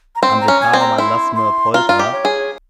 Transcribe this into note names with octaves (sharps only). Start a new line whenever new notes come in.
A#5
C4 C6
A#5
C#4
G#5
C4
A#5
E4 C6
C6
F4 A#5
F4
G4
E5
C#5
G#4